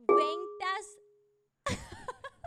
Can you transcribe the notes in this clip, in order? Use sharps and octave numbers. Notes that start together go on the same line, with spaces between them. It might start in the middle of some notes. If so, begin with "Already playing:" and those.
G#4